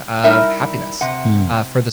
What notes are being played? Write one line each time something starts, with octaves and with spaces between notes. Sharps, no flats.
G3 D#4 E4 A#4 E5
C3 F#5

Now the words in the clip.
of happiness mm. uh, for the